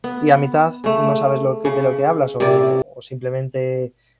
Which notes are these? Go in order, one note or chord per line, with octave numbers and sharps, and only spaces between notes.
B3
C#3 A3
C#3
C3 E4 D5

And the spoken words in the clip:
a mitad no sabes lo que, de lo que hablas o, simplemente